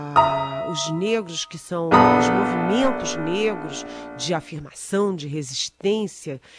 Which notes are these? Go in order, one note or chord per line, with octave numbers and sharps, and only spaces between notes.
E5 A#5 D#6
A#1 B3 A4 A#5 B5 D#6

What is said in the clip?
os negros que são os movimentos negros de afirmação, de resistência,